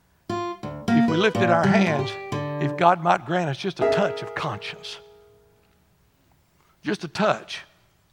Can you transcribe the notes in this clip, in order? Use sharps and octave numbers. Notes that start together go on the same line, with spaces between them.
F4
D2
A#3
B4
A#2
G3
A#2
G4
D3
G#4 A#4 E5